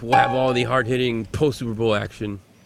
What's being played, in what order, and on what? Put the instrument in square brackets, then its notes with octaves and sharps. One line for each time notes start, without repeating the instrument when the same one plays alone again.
[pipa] C#5 G5 G#5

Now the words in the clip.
We'll have all the hard hitting post Super Bowl action